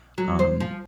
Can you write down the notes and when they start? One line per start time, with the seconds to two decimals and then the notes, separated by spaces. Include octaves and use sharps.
0.18 F#3
0.39 C5
0.60 F3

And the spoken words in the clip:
um,